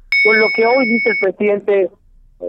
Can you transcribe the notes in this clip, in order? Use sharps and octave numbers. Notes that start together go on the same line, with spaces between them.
C#7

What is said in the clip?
con lo que hoy dice el presidente